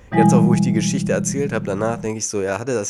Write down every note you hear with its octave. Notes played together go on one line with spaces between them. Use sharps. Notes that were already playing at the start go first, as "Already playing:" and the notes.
B2 E3 G3 G#3 E4 G#5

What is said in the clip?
jetzt auch, wo ich die Geschichte erzählt habe, danach denke ich so, ja, hatte das